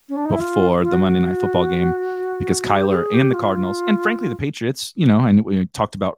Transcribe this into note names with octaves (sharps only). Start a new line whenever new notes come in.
C#4
D4
D#4
E4
F4
F4
F#4
G4
G4
G#4
G4
F4